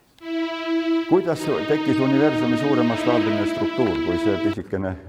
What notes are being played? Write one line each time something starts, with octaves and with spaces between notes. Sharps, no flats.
E4
D#4
D#4
D#4
E4
E4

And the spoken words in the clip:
Kuidas tekkis universumi suuremastaabiline struktuur, kui see pisikene